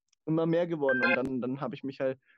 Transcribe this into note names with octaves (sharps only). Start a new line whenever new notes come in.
G6
C5 F5 G#5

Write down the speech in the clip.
immer mehr geworden und dann, dann habe ich mich halt